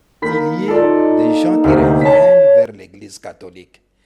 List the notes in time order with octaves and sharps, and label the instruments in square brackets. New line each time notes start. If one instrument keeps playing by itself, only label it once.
[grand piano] D#3 B5 B6 [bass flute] A#3
[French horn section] D#4 [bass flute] F4 [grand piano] A4 D5
[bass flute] A#3
[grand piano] D2 C3 C4
[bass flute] C#5 [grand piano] A5 B6